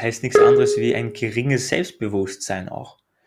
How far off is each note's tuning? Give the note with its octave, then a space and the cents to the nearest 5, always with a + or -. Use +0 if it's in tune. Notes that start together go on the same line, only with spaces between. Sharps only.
G#4 -5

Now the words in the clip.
heißt nichts anderes wie ein geringes Selbstbewusstsein auch.